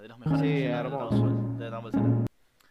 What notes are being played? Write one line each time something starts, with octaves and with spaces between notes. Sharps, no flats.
D#3 C#4
A#2 G#3 C#4
A#2 G#3 C#4